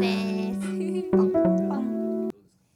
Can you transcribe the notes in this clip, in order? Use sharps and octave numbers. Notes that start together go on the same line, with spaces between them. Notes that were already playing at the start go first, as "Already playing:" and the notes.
Already playing: G3 F#4
G3 F#4
E4
F#3
G3
A3